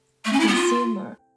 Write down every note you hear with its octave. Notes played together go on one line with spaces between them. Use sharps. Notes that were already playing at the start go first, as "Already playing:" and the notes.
A3
C#4
E4
B3
F4